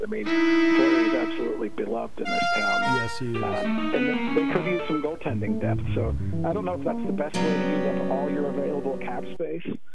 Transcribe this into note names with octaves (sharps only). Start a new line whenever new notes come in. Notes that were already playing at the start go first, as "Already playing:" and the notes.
D#4 E4
F5
A#4
G4
D#5
A3
D#4
B3
A#3
C#4
D#2
D5
A4
G#2
A3
A2
F1
G#2
C#2
G2
E3
F#2
C#3
A#3
G3
C#3 F#3 G3 B3 G4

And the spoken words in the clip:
I mean, Fleury is absolutely beloved in this town. Yes, he is. Um, and th- they could use some goaltending depth. So I don't know if that's the best way to use up all your available cap space,